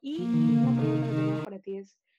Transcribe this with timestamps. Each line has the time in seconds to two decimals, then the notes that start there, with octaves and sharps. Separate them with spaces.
0.19 F3 A#3
0.34 D#3
0.49 D3
0.64 C3
0.79 D#3
1.08 D#3